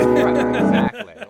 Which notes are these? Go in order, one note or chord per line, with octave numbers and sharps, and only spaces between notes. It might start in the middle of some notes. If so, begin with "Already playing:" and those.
Already playing: C#2 B2 G#3 B3 D#4
G1 G2 E3 A3 D4